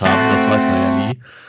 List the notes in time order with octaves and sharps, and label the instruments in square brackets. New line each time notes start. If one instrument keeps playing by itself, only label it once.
[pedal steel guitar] A3 C4 F#4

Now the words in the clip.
haben. Das weiß man ja nie.